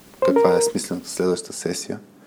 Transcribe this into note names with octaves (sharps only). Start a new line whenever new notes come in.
C5
C#4
A#4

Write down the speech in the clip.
каква е смислената следваща сесия,